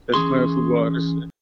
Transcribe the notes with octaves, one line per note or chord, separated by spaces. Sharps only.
E3 C#4 G#4 C6